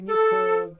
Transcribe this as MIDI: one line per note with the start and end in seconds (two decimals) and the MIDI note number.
0.08 0.62 69